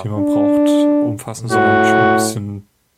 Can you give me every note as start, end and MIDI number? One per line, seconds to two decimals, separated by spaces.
0.18 1.12 62
1.51 2.31 45
1.51 2.28 66